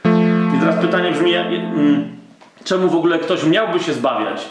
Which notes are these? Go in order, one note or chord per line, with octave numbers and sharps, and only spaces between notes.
F3 A3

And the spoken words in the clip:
I teraz pytanie brzmi, jak- mm, czemu w ogóle ktoś miałby się zbawiać?